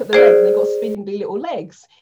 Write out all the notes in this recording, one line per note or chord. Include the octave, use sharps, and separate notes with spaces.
G#4 C5 D5